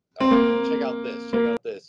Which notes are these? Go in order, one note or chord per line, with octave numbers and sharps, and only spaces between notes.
C4
A#3
A#3